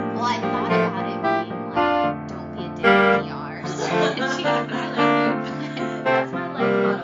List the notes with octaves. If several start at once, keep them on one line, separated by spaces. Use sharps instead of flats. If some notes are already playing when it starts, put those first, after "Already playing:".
Already playing: A2 F3 A#3 D4 G4
A2
F3 A#3 D4 G4
A2 F3 A3
F3 A#3 D4 G4
A2 E4 G4
F3 A#3 D4 G4
F2 D4 F4
D3 F3 A3
F2
D3 F3 A3
F2 G3 A#3
D3 F3 A3
F2
D3 F3 A3
D3 F3 A3
A3 C4 F4
D3 A#3 D4
A3 C4 F4
D3 A#3 D4
A3 C4 F4
D3
A3 C4 F4
C3 A3 C4
F3 C4
C3 G3 A#3
F3